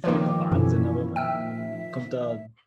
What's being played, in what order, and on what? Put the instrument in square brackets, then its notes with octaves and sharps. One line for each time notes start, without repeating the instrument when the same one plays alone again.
[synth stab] D#3 F3 [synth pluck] A#3 B4 C#5 [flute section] D#5 G5 D6
[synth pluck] F#2 B2 E3 [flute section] C#4 E4 A4
[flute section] E5 [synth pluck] G5 E6 F6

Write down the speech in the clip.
völliger Wahnsinn, aber man, man kommt da